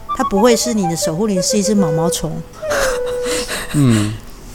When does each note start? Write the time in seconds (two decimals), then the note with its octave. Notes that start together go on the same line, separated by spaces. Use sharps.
0.09 D6
0.22 C#6
0.36 G#5
0.50 D5
0.64 D#5
0.83 G5
1.02 D5
1.35 C#5
1.49 C5
1.64 C5
1.77 B4
2.62 D#5
2.68 D5
2.75 C#5
2.83 C5
2.90 B4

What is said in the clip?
它不会是你的守护灵是一只毛毛虫，嗯，